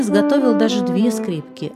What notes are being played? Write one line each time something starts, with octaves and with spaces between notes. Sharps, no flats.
D4
D4
B3
A3